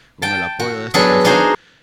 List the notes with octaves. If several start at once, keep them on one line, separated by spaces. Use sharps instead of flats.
G5 A5
F#4
F#3 B3 D4 G#4 A4 B4
D4 D#4 F#4 G#4 C5 D#5